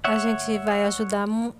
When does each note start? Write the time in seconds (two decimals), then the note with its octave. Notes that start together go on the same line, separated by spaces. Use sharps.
0.04 C#5 E5 F#5